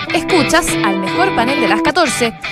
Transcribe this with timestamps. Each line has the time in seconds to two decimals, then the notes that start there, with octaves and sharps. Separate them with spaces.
0.07 E4
0.29 B4
0.50 E5
0.71 E4
0.93 E4
1.15 B4
1.37 E5
1.57 E4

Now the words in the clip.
Escuchas al mejor panel de las 14,